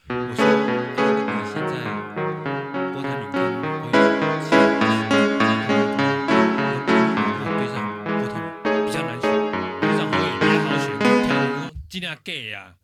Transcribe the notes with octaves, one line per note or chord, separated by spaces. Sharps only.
B2
A3 C#4 G#4 B4
B2
A3 C#4 G#4 B4
G#2
D#3 F#3
G#2
D#3 F#3
C#3
F#3 C#4
C#3
F#3 C#4
D#3
G#3 C#4 E4 B4
D#3
G#3 C#4 E4 B4
A2
G#3 C#4
A2
G#3 C#4
C#3
F#3 A3 C#4 E4
C#3
F#3 A3 C#4 E4
G#2
E3 G#3
G#2
E3 G#3
E3
A3 D#4 G#4 C#5
E3
A3 D#4 G#4 C#5
F#2
D#3 G#3 D#4
F#2
D#3 G#3 D#4
C#3
G#3 B3
C#3